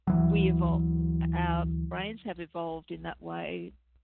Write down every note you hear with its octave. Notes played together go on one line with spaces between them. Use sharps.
D2 E3 F#3